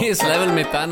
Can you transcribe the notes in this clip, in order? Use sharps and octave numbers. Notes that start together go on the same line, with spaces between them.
A3 C#4 F4 A#4 A#5
A4 A5
G4 G5
D#4 D#5